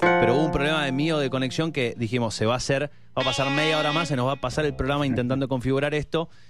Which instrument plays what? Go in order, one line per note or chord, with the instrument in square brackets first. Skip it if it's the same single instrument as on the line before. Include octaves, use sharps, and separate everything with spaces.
[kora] F3 F#5
[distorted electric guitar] C#4
[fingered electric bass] C2
A1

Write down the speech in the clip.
pero hubo un problema de mío de conexión que dijimos, se va a hacer, va a pasar media hora más, se nos va a pasar el programa intentando configurar esto,